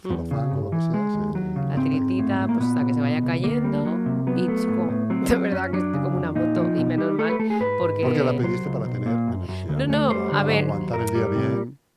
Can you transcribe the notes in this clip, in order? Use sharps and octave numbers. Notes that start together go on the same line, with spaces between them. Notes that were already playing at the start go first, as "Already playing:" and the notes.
E2
C#3
G2
E3
G#3
D#2
F#3
C#3
G#2 C4
G#2
A2
A2
A#3
A#2 B3
A#2
B2
C#2
D2 A#3
G3
F#3
C3
F#3 B3
A3
A2
A2
F#3 C4
F#3
F#2 C#4
F#3 D4
C#3
F2
A#2 D#4
F3
B2
G3
A3 A4
B4
A3 A4
G#4
G#2 B4
G#2
B2
C2
F#3 C5
C#2
B1
A#2
F#2
F#2
D2
A3
G3 C5
D3
F#3
D#2
F#2 A#4
G3
C3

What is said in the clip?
celofán o lo que sea se La despegue. tiritita, pues hasta que se vaya cayendo. Y chico, de verdad que estoy como una moto. Y menos mal, porque... Porque la pediste para tener energía, No, ¿no? no, para, a para ver. aguantar el día bien.